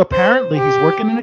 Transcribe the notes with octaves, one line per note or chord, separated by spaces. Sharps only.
C5
G4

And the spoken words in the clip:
apparently he's working in a